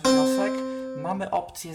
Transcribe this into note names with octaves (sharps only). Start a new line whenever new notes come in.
C4